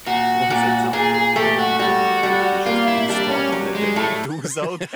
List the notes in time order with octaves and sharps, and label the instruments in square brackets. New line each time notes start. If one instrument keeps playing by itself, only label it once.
[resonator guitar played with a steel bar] A#2 [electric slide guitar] F#4
[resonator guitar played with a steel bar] A#2
[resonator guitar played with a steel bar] A#2 [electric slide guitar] G#4
[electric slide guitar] G#4
[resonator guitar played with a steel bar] A3 [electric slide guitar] G4
[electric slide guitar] F#4
[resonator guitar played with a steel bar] G3 [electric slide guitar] F#4
[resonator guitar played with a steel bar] G3
[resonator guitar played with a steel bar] A#3 [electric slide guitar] F4
[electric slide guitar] E4
[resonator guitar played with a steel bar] G3 [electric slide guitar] D4
[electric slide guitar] C#4
[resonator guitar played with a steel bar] F#3
[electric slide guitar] G#3
[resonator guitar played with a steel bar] A2 [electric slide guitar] A3